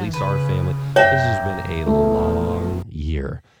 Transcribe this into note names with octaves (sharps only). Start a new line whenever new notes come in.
C#3 B4
F#2 A#3 C#5 E5 G5
E2 A#2 A3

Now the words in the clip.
at least our family. It's just been a long year.